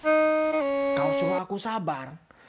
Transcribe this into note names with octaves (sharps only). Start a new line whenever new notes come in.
D#4
D#4
C#4